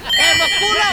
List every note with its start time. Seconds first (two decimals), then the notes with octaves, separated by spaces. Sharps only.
0.09 G7
0.13 A#6
0.17 B6
0.20 D7
0.24 F#7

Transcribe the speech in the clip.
¡Eh, mosculo!